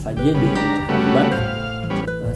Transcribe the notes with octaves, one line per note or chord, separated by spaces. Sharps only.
G4
C#3 G3 B3
D4 A#5
C#3 G3 A3 B3 F#4
F5
G3 B3 C#4